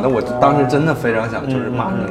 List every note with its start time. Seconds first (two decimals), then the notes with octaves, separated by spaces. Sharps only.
0.18 B2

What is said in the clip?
那我当时真的非常想，就是马上